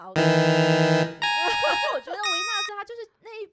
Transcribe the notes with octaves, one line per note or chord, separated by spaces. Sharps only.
D#3 E3
G#5 A#5
D#6 A#6